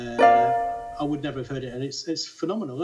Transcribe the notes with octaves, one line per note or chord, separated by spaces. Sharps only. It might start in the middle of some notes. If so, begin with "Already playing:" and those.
A#4 D5 F5